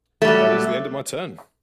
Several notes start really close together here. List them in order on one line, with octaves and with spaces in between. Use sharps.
A3 G3 F#3